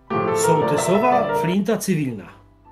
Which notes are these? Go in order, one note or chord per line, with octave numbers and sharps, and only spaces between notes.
A2 F3 A3 G4
A4
A#4
C3 F3 A3 D5
E5
E5
D3 G3 D5
A#4